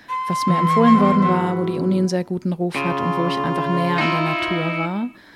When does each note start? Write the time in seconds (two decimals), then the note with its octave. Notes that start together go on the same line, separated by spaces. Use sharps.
0.09 C6
0.48 E3
0.94 G#2 B3
1.22 E4 F#4
2.76 C#3 F4
3.98 D#4 E4